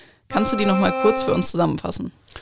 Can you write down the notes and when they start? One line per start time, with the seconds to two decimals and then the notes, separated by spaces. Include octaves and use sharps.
0.31 C4
0.58 C4